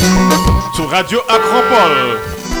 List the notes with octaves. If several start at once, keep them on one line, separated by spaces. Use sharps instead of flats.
A#5 C#6
G3 A4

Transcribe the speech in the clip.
sur Radio Acropole,